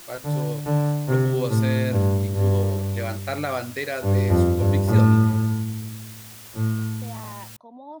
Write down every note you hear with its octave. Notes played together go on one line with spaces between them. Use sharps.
D3
D3
C3
A2
G2
G2
G2
F2
G2
A2
A2